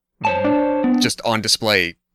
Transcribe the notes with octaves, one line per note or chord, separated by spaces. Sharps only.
C5 C#5 A5
D4
B3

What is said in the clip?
Mm-hmm. just on display